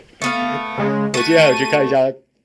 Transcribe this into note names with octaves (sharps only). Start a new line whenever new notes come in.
A3 B3 F5
C#3 G#3
A3 F#4 D#7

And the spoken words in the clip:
我今天还有去看一下